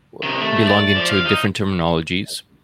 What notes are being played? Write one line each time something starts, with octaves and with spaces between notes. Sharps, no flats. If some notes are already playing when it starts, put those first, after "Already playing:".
C3 D#3
A3
D5
F3
F5
D#4